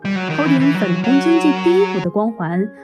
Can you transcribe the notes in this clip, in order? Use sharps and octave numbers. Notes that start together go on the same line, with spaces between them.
G3
F#3
D#3
E3
E3
F#3
F#3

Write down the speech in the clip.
头顶粉红经济第一股的光环，